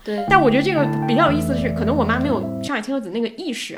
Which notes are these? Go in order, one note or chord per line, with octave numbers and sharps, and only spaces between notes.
F5
D3 A3 E4 G5
D3 A3 E4 A5
G5
F2 E3 A3 E5
D5
F2 E3 A3
E5
A2 G3 C4 E4 C5
E5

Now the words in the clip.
对，但我觉得这个比较有意思的是，可能我妈没有上海千鹤子那个意识嗯。